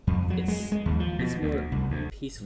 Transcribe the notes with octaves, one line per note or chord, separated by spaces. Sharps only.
F2
F#3
G#3
G#3
D#2
F3
B2
D2
C2
D2